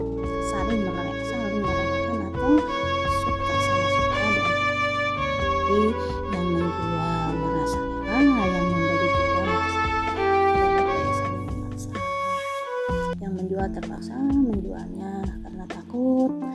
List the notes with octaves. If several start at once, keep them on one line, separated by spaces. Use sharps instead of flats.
C#5
C#5
C#5
B4
C#5
C#5
D5
C#5
B4
C#5
A4
B4
D5
C#5
C#5
A4
G4
C#5
C#5
B4